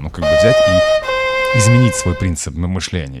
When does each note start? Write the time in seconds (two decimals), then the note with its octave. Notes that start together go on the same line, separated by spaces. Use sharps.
0.23 D#5
1.05 C5